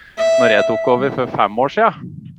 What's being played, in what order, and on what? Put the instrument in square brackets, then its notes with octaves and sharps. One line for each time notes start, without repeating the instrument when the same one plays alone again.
[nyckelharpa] E5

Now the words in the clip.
når jeg tok over for fem år siden.